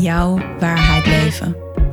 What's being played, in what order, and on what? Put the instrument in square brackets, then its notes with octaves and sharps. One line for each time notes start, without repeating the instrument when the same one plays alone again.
[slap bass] D2 C3
[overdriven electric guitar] D5 [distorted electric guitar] F#5
[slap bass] G#2 F3 G3 [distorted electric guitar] A3 [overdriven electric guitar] D#4